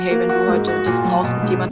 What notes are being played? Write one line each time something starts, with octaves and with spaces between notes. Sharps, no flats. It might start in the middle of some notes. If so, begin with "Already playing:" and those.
Already playing: F#4
A#3
F#4
G#2
F#4
A#2
F#3
B2
G#2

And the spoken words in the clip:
hey, wenn du heute das brauchst, mit jemand